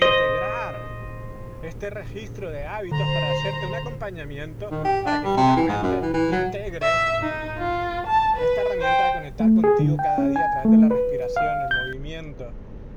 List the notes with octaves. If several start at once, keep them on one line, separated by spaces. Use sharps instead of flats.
C5 D#5
D3 C5 A#5
D#3
G4
D4
G3
C3
E3
G#2
F#2
E3
E3
F#3
E5
D#4
F4
A5
B4
C5 G5
A3
G#4
D3
G5
C#4
G#5
A3
B4
F5
G6